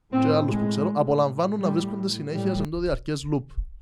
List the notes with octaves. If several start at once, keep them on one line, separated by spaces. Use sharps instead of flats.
A2 C4
G#3
A2
A2 G3
A2 G3